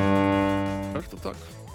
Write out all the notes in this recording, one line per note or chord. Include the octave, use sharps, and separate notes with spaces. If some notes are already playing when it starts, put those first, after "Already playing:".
Already playing: G2